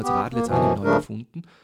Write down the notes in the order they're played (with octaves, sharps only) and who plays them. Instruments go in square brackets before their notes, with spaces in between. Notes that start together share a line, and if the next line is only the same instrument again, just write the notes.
[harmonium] B3 G4
A#3
F#2 B2 E3 F3
C#3 F3 A3 D4 A#4